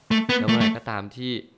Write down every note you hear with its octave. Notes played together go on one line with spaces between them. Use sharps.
A3
B3
A3
A3